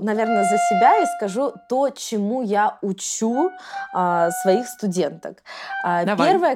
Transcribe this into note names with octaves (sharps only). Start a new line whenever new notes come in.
F5
F#5
G5
F#5
G5